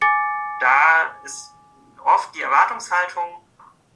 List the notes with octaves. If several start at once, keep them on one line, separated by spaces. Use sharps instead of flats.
G#5 D6 A6 C#7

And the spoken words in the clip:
da ist oft die Erwartungshaltung,